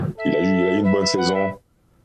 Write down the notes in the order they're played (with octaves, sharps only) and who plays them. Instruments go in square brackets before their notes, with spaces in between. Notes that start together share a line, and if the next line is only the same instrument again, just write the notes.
[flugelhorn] A4 [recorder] E5
[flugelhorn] B4 [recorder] E5
[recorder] E5
F#5
E5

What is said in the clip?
il a eu, il a eu une bonne saison.